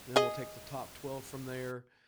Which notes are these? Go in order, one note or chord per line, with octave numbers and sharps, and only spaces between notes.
G#4 D#5